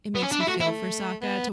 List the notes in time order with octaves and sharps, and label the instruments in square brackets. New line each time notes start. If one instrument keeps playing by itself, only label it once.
[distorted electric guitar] B3
C#4
D4
E4
[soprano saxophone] A3 [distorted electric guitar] F#4
[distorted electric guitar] E4
[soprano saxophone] A3
B3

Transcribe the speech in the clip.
it makes you feel for Sokka to